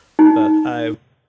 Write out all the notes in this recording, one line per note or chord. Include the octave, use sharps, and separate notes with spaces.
D#4